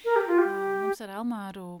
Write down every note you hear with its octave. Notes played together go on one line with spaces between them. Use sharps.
A#4
G4
F4
G4